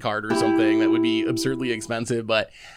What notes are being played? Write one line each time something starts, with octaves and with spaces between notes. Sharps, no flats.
E4 G4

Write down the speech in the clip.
card or something that would be absurdly expensive, but